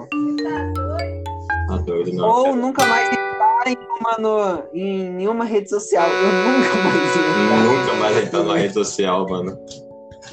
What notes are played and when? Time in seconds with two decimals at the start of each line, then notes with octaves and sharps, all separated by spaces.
0.12 D4
0.38 A#4
0.57 F2
0.76 E6
0.99 C#5
1.26 A5
1.50 E2
2.79 G4 B4
5.99 F#3 B4